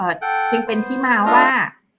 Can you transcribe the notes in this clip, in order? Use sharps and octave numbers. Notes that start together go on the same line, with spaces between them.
A4 F#5 G5
B3 C5
A3 D4 F4 A4 D#5 F6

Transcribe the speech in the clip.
จึงเป็นที่มาว่า